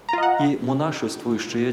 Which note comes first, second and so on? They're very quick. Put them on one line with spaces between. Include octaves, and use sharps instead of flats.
A#5 F4 D#5 F#5